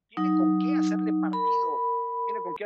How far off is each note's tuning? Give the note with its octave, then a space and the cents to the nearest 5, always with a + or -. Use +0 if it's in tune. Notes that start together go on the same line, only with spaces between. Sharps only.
F#3 +0 D#4 +5
A#4 -20 B5 +0